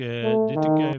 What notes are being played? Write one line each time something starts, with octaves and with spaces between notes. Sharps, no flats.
A3
D#3